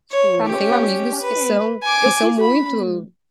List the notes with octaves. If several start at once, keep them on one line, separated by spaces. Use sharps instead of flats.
C#5
C#4 G4
B4
G#5 D6
B5